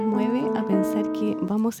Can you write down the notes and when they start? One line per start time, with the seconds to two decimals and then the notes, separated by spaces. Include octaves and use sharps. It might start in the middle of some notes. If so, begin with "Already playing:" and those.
Already playing: A4
0.14 B3
0.42 A3
0.72 D#4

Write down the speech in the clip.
mueve a pensar que vamos